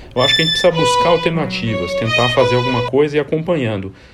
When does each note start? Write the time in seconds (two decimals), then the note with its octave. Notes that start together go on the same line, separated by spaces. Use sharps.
0.20 A6
0.74 B4
1.34 F#3
1.69 C#5
2.06 D#5
2.38 B4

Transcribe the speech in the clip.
Eu acho que a gente precisa buscar alternativas, tentar fazer alguma coisa e acompanhando.